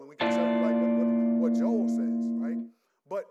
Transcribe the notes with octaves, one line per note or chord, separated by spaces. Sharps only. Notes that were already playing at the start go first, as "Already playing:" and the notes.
A#3 E4 F4 D5 E5 A5